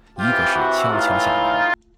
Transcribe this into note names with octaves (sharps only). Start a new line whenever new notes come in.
C3 E3 F4 G4
E4 F#4
A2 E3 D#4 F4